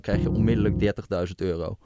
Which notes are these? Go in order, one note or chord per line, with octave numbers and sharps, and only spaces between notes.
C2 F#2 D#3 F3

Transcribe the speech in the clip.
krijg je onmiddellijk 30.000 euro.